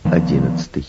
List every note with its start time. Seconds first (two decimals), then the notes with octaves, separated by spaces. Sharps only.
0.05 D#3 F3 A3 B3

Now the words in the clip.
11.